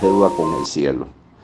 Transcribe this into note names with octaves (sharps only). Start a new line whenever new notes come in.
F4 C5 A#5
C6